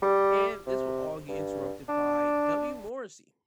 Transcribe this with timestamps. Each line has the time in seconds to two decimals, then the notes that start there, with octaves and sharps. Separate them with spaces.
0.02 G3
0.67 C3
1.29 G2
1.89 D4